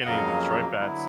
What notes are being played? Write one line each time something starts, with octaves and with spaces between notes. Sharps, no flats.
F#5
F2 C#3 F#3 A#3 D#5 F5
D3 F#3 B3 E4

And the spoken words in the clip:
any of the Detroit bats.